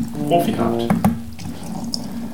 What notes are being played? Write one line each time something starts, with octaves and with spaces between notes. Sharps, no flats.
D3
A#2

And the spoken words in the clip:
profihaft.